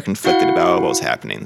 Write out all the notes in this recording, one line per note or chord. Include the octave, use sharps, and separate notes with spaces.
E4 F#4 F5 F#5